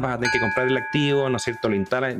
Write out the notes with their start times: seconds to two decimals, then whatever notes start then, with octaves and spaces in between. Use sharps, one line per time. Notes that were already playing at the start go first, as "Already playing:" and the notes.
0.25 A5 F#6 G#6 D7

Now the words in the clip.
vas a tener que comprar el activo, ¿no es cierto? Lo instalas.